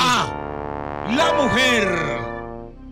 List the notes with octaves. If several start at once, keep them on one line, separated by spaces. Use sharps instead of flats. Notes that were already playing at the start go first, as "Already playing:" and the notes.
D2 A4 A#4
B4 D5 G#5
A#2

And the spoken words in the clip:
Ah, la mujer